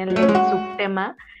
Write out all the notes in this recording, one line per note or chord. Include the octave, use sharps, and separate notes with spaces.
F#3
A3
C#4
G#3
F#4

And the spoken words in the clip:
el, subtema